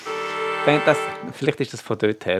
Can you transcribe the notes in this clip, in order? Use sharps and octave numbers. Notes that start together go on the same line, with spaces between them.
D#3 G3 G4 A4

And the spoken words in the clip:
das, vielleicht ist das von dort her.